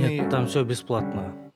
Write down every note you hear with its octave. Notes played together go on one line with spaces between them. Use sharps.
G2 F#3 A3 C#4 F#4
D3 G3 C#4